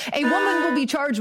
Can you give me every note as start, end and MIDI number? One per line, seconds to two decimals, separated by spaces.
0.24 0.76 63
0.24 0.80 71
0.24 0.74 93